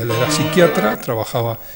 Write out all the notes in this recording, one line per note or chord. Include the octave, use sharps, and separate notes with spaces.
D#3 C5
D#3 D4 D#4
C#3 A3
B3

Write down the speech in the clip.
Él era psiquiatra, trabajaba